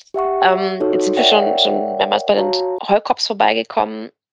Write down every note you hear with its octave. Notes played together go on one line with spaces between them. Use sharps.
G4 E5 F#5 C#6
D#4 F#4 A4 C#5
A#4 C#5 D5 E5 F#5 G5
F#4 C#5 F5 A5 A#5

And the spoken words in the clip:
Ähm, jetzt sind wir schon, schon mehrmals bei den Heukops vorbeigekommen.